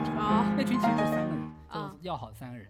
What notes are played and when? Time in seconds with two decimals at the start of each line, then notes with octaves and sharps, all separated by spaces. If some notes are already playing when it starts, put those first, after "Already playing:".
Already playing: F1 D#2 D#3 G#5
0.27 G#1 G#2 F3
0.74 C6
0.83 D#2 D#3 F5 A#5
0.98 D#5 G#5
1.12 D#5